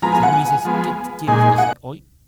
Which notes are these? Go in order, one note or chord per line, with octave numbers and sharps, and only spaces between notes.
F3 G#3 B3 A#5
G#5
F#5
G#5
F3 G#3 B3
A#2 G#3 D#4 G#4 G#5
F#5